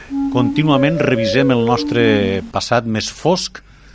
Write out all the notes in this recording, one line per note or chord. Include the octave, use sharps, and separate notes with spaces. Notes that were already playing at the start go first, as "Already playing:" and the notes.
C#4
C#4
D4
C#5
D5
C#5
B4
A#4
D4
C#4
A#3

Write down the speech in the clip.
contínuament revisem el nostre passat més fosc